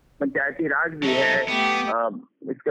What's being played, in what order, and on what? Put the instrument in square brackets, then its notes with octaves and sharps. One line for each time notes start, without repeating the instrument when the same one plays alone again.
[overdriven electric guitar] F#3 D#4 [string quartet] A4 E5
[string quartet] A3 G4 [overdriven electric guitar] B3